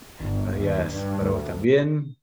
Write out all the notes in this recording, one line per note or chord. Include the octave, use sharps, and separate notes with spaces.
G1
D#2
G2
D2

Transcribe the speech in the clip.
Buenos días para vos también.